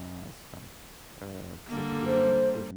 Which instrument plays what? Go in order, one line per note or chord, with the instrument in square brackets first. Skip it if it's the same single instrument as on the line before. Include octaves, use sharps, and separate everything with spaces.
[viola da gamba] D3 G3 A#3
[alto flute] C5